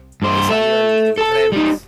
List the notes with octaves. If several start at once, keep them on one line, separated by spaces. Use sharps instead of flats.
G2 C5
A4 E5
A4 A5
G3 D#4